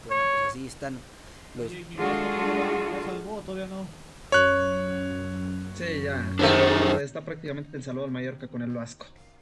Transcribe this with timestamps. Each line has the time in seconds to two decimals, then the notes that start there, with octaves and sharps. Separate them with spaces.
0.11 C#5
1.99 G#3 D4 F4 F#4 G#4 A4
4.32 F#2 C#5 F#6
6.39 G#2 D#3 A3 D4 G4 G#4